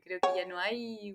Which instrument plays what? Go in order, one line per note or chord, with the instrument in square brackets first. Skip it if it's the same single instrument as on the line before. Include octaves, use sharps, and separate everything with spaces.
[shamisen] C#5 [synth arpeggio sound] F#5